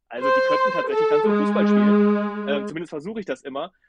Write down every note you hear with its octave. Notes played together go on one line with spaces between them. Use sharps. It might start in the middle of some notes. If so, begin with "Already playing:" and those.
C5
A4
G#3